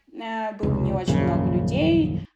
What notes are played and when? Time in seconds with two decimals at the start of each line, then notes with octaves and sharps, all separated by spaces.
0.63 F1 C#2
1.07 D#1 A#1 F#2 C#3